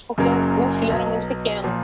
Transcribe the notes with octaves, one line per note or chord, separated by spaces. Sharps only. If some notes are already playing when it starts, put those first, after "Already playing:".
F#1 F#2 C#3 F#3 A#3
B1 B2 F#3
A#2 F3